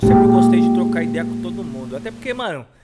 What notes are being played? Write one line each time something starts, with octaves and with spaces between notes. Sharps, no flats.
A#2 G#3 G4